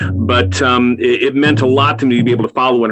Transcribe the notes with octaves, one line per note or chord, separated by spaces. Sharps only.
F#2
A2
A#2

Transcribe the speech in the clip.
but um, it, it, meant a lot to me to be able to follow in